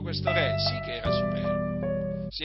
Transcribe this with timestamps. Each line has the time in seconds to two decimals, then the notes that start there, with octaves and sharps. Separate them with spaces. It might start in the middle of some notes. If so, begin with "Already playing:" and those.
Already playing: G2 D3 F#3
0.27 E5
0.66 E5
1.05 E2 B2 G3 D5
1.44 D5
1.83 C#5